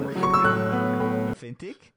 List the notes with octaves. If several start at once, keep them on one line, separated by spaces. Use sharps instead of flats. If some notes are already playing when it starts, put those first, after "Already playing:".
Already playing: C#3 A3 C#4
F#3
C#6
E6
A2 F#6
B3
A2